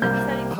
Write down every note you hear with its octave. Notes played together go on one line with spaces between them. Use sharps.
C2 C3 G3 A#3 G6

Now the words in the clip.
Napisali książkę.